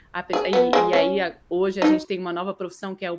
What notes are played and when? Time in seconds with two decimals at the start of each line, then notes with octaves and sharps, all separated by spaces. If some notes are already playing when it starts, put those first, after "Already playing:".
0.33 G#4
0.53 B3
0.73 G#3
0.93 C#4
1.82 D#4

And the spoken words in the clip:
a, e, e, aí a, hoje a gente tem uma nova profissão que é o